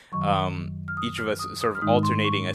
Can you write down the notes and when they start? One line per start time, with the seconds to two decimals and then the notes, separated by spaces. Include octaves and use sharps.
0.12 F#2 D#3 F#3 C#6
0.88 F6
0.97 D#6
1.18 F6
1.39 D#6
1.61 D#6
1.75 F6
1.81 G#2 D#3 G#3 D#4 D#6
2.03 C6
2.24 C#6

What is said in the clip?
Um, each of us sort of alternating a